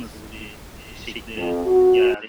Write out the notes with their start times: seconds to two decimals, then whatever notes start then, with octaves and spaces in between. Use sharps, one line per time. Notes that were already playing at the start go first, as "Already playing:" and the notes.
1.37 F2
1.66 F#4